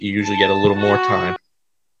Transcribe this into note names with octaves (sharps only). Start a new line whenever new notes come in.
A5
F#4